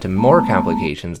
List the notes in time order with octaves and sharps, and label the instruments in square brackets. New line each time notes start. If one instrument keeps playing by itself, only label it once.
[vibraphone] G3 A3 B3 A5 A#5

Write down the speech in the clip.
to more complications